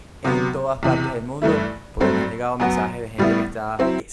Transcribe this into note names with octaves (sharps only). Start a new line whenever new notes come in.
C3 F#3 B3
E2 C3 E3
G2 E3 A3 E4
G2 F#3 A3 C4
F#2 F#3 B3 F#4
A2 G3 B3 E4
F#3 C4 E4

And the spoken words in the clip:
en todas partes del mundo porque nos han llegado mensajes de gente que está